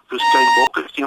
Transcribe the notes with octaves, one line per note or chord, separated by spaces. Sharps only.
A#5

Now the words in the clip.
soos klein bokke,